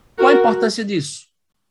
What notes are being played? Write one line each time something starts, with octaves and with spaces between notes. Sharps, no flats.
F#4 A#4